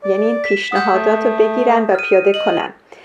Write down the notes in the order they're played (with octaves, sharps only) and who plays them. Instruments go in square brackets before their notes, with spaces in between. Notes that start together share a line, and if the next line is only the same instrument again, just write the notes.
[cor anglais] D5
[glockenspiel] B6 E7
[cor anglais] F#5 [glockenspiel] D#6 G6
[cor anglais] A3
[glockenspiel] F6 D#7
[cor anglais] D#5 [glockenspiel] F#7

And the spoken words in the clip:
یعنی این پیشنهادات رو بگیرن و پیاده کنن.